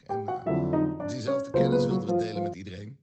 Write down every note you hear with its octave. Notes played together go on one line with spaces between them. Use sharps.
G4 G5
F#4 F#5
F2 D3 F#3 E4 E5
D#4 D#5
D4 D5
C#4 C#5
C#2 C#3 F#3 A#3 C4 C5
B3 B4
F#3 F#4
F3 F4
F3 F4